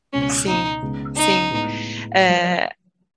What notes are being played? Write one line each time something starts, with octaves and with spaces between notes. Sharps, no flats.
C#2 B2 G#3 C#4
D#4
C#2 C#3 G#3 B3
D#4
A2 G#3 B3 E4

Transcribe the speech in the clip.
Sim, sim. É,